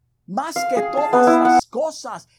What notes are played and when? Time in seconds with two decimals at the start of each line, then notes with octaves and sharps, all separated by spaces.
0.56 F5
0.77 G#4
0.97 A5
1.13 B3
1.27 E4
1.45 F#5